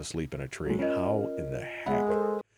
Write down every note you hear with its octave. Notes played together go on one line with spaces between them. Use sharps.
F#3 G#3 A4
C#4 F4 A#4 D#5
G#3 B3 E5 F#5 B5
A4 A#4 C5